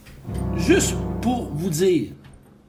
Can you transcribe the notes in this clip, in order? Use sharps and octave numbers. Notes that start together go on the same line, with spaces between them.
C2 G2 B2 F3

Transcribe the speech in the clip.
Juste pour vous dire